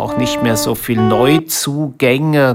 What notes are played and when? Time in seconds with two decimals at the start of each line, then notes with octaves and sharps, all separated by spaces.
0.06 D4
0.97 F#4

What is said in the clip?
auch nicht mehr so viel Neuzugänge.